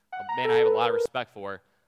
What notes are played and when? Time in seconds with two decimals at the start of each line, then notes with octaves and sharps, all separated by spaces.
0.12 F#5
0.29 A#5
0.44 A4
0.65 B4
0.82 A#4